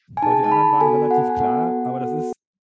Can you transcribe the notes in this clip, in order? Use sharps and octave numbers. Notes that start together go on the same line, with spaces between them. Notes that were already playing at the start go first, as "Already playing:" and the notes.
G#5
D#4 G#4 A5
A5
B5
B3 F#4 A4 G#5
F#5
G#5
B3 F#4 A4 F#5
B3 F#4 A4